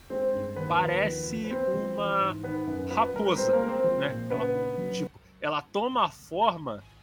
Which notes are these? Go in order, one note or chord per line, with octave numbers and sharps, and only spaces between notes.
G#3 C4 C5
G2
D#2 B3 B4
D#2
F3
F3
B4
B3 C4 C5
F3
E3
G#2
D#3 B3 B4
F#2
B3 F4 B4
G3 A#4
B4
G#3 C4 C5
A#3 A#4
G#3
C4 C5
F3
A#2
C#3 B3 B4
D4
F#3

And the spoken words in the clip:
parece uma raposa, né? Ela tipo, ela toma a forma